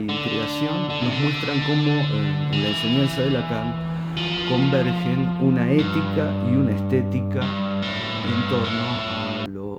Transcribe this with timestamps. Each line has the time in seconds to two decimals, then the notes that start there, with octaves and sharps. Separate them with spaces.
0.09 D3
0.90 D3
1.01 C3
1.12 D3
2.53 E3
4.17 F3
5.79 G2
7.42 G2
7.82 A2
8.24 G2
8.64 A2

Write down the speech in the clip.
y la creación nos muestran cómo eh, en la enseñanza de Lacan convergen una ética y una estética eh, en torno a lo,